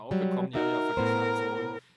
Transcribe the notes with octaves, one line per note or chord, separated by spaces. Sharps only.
F#3 G3
D#4 F#4 A#4 E5
A2 B3 C5